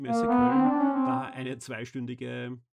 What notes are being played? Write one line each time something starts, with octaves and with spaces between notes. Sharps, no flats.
A#3
B3
C4
D4
C#4
C4